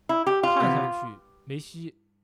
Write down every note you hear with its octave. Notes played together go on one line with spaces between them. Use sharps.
E4
G4
F4
C3 E3 B3